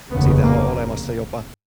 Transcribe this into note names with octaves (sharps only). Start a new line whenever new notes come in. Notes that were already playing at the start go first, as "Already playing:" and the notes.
F1 D#2 C#3 B3
A#3